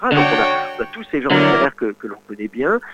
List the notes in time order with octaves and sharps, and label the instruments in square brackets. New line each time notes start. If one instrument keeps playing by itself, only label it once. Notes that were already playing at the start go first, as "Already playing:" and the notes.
[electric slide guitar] D3 [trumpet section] D4 F#4 C#5 G5
[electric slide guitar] D3 F#3 [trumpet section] E4 A#4 D5